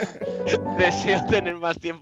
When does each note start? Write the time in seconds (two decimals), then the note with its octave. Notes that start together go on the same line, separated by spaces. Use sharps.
0.21 C#5
0.27 F#3 B4
0.40 B4
0.46 G1 C#5
0.65 G2 A5
0.84 G3 G5
1.04 B1 F#5
1.13 G5
1.24 G3